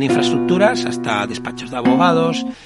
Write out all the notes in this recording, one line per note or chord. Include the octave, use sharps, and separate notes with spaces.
B2 B3 F4 F#4
A#3 C4 F#5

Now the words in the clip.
de infraestructuras hasta despachos de abogados,